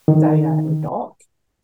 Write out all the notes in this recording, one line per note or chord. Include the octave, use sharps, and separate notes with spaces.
D#3